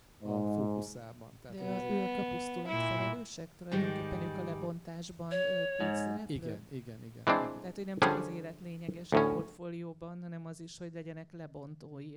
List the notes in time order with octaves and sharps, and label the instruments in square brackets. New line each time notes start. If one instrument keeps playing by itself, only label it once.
[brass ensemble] G#2
[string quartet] B3
A#2 E4
[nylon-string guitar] G#2 D#3 G3
[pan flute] C#5
[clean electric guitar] G#2
[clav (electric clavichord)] E3 G#3 C4 D4
D3 F3 G3 C#4 D4 G#4
D2 A2 C#4